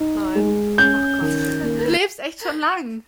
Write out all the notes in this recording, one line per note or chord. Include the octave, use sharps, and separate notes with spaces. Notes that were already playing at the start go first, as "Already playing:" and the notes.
Already playing: D#4
G#3
C#4 G6
D#3
A#3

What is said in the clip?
Nein. Ach komm. Du lebst echt schon lang.